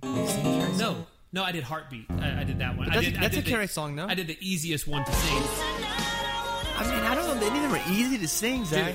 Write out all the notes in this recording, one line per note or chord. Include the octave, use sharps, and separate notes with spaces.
C3 C#4
F2 E3 G#3 A3
C#3 G3 G#3 E5 G5 D#6
C3 F3 A#3 C4 D#4 G4
F#2 C#3 C5 A5
E3
G1 F2
C#5 G#5 A5
C5
A3 G#4 C6
D#4
C#5 D#5 F5
A#3 B3 D5
C2 G3 F4 F5 A#5 B5
G#5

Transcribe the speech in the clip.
You can sing a Carrie song? No, no, I did Heartbeat. I, I did that one. But I that's- did, I that's did a Carrie song, no? I did the easiest one to sing. I mean, I don't know. Any of them are easy to sing, Zach.